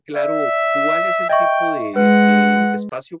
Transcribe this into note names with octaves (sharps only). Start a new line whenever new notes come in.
D5 E5
D#5 E5 G5 C#6
G#3 B4 F#5